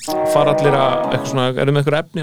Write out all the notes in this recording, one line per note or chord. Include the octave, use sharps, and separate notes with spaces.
D#3 F#3
G3 B4
D#3 E3 A#3 B3
G#5
C#3 G#3 A5